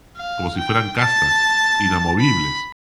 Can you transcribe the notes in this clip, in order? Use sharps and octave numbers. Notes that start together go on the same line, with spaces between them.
F5
G5
A5
B5